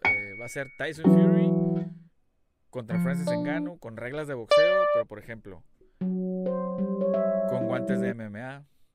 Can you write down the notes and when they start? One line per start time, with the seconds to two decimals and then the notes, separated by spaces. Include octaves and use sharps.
0.05 C#7
1.04 E3 F#3
2.90 F3 C#7
3.27 D4
4.51 D5
6.01 F#3
6.46 C5
6.78 G3
7.01 C#5
7.14 E5
7.61 E4
7.89 G3